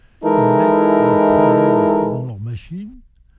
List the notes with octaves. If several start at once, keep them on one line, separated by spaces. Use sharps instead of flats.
E3 G#3 D#4 E4 A4 A#4